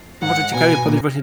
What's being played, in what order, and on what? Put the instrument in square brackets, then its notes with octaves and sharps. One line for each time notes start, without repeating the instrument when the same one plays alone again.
[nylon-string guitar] G#2 [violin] F#5
[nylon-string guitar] B2 [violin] G#5
[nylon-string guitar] A#2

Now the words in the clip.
może ciekawie podejść właśnie